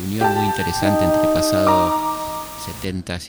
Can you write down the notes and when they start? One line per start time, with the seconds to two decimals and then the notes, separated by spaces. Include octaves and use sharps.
0.21 G4 A5
0.84 D#4
1.67 A#5 D6